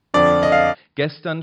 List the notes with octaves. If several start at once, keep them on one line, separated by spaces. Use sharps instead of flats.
F2 D3 F3 D5
D#5
F5